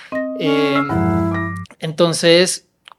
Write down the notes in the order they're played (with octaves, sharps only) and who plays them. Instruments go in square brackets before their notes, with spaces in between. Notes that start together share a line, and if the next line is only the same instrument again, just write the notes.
[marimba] C4 A#6 [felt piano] D#5
[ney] C#4
[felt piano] E6 F6 C7
[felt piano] E1 F#5 [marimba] G2 F3 [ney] E4
[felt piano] D6 A#6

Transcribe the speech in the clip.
Em, entonces,